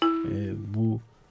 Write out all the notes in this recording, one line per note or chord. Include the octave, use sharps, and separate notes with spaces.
E4